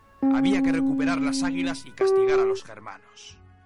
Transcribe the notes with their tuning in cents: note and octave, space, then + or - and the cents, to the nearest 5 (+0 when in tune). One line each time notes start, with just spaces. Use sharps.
C#4 -45
G4 -30